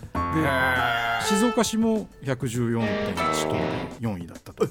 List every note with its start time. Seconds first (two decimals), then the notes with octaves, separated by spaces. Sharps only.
0.15 F2 C#6
0.47 B5
0.78 F5 G#5 E6
1.25 A4
2.81 G3 G#3 A#3
3.17 D#2 G3 B3 A4 E5 G5
3.53 F2 B2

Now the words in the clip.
で 静岡市も114.1頭で4位だったと。